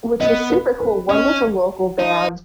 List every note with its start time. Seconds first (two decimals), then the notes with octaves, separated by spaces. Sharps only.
0.20 B3 D#5
0.50 B4
0.80 B4
1.09 C#4 D#5
1.99 D#4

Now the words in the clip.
which was super cool. One was a local band